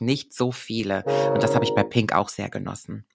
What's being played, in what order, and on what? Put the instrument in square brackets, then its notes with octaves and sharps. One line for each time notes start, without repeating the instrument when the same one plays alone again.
[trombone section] G#1 A#4 [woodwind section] C#3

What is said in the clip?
nicht so viele. Und das habe ich bei Pink auch sehr genossen.